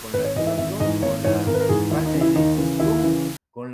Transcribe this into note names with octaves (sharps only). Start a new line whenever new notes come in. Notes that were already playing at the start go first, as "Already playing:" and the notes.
G#1 B4
C#5
G#2 E3 D#5
E5
G#1 E5
G#2 E3 D#5
G#1 C#5
G#2 E3 C#5
G#1 A#4
B4
A#4
G#2 E3 G#4
D#2 E4
D#4
C#3 E3
E4
D#2 D#4
C#3 E3
D#2 E4
C#3 E3